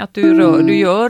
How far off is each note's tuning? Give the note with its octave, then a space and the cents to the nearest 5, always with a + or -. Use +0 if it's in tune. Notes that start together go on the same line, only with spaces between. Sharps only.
E4 -20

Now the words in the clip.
att du, rör, Mm. du gör